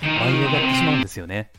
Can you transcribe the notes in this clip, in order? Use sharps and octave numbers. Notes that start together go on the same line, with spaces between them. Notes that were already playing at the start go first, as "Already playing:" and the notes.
D#3
F3
D#3
C3
D#3
C3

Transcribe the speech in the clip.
舞い上がってしまうんですよね。